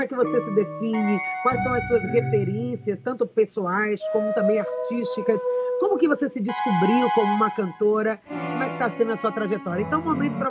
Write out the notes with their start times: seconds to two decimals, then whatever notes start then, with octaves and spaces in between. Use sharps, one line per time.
0.23 D#3 D5 C#6
0.93 F#5 A#5 C#6 C7
1.52 B1 G2
2.04 A2 C3
4.01 D#5
4.64 B4
6.49 F#5 G#5 B5 C6
8.27 E3 C#4 D4 F4 F#4
8.74 C#4
9.68 F#2 A2 E3
10.04 F#2 D3 F#3 A3 A#3